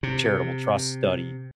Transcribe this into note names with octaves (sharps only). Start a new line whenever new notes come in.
C3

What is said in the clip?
Charitable Trust study,